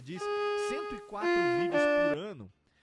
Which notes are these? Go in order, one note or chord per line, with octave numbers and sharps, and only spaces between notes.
G#4
F4
D4